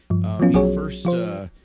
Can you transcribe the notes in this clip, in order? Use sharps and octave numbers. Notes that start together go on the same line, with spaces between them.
G2 F3
F3 F#3 B3 C#4 F4
B1 F#3 F#4 G#4 C#5
F3 F4 C5